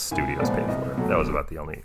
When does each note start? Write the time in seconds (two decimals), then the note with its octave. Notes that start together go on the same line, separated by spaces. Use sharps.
0.11 C2 G#5
0.39 A#2 F3 G#3 B3 D5
0.68 C2 D#5
0.97 B2 F#3 A3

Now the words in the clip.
studios paid for it. That was about the only.